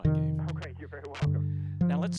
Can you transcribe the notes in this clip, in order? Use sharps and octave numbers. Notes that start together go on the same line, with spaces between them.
F2 C3 D#3
G2 D3
F3